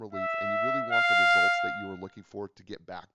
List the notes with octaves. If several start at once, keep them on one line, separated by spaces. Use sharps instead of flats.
E5
F5